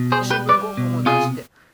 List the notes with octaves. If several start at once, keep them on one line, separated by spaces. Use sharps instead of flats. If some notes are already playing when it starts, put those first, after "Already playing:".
Already playing: B2
G#4 C5
G3
G4 B4
G3 B4 D5
B2
C3 F4 G#4